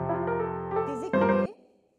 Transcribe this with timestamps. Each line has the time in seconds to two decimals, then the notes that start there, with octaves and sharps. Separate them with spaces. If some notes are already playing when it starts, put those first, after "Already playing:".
Already playing: F2 C3 F3
0.09 E4
0.14 F4
0.27 A#4
0.40 A4
0.71 G4
0.76 A4
1.13 G2 F3 C5
1.21 A#4
1.29 C5